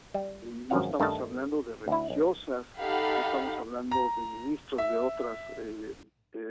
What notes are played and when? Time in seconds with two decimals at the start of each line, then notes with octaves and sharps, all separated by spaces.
0.14 G3
0.70 G#1 F#2 F3 F#3 F5 F#5
1.00 G2 D#3 A3 D4 D#4 A5
1.88 D2 E4
2.10 B1
2.78 D#4 G4 A4 F5 F#5 B5
3.91 A#5
4.78 E5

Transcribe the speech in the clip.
Y no estamos hablando de religiosas, no estamos hablando de ministros de otras eh,